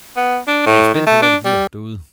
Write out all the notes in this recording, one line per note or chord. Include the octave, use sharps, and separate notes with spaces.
B3
D4
A2
D#3
A3
D4
G3